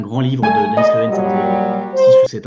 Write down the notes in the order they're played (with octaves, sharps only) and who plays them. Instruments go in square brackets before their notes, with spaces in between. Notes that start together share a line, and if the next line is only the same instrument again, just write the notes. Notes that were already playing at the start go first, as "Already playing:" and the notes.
[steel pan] A3 G#5
D#5
[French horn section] A#2 F#3 G3
C5